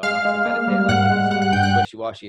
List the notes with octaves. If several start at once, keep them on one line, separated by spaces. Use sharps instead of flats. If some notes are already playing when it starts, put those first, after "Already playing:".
G#3 F5 F6
G#3
A#3
G3
G#2 F#5 F#6
G#3
G3 F#5 F#6
F#5 F#6
G2 G5 G6
F#5 F#6